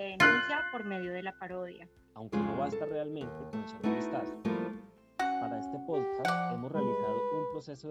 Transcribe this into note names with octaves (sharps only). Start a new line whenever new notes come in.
F4 F#6 C7
F2 C#3 G3 G#3 F4
A4
D#2
A3
A3 B3 D#4 E4 F#4
F3 G3 A3 A#3 E4 F4
C#4 F#4 F#5
G4
F3 D5 F#5
G3 G#3 B4